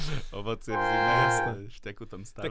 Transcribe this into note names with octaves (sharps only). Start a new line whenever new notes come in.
F4 A#4 C5 G5 G#5 C6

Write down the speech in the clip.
Ovocie v zime, v štekutom stave.